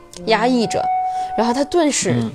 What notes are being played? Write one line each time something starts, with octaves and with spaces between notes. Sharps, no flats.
F3
F#5
F#5